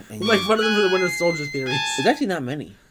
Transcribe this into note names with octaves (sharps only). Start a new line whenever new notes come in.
C#6 D6
G#5 F#6
C7
G#5 A5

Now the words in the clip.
And We'll make fun of them for the Winter Soldier theories It's actually not many.